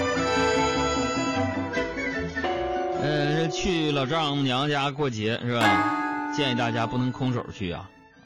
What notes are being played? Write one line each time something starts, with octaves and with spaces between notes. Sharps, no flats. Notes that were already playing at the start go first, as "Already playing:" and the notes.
A4 G5
F4 F#4 C#5 D5 F5 F#5
D4 D#4 F#4 G#4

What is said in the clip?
呃，去老丈母娘家过节是吧？建议大家不能空手去啊。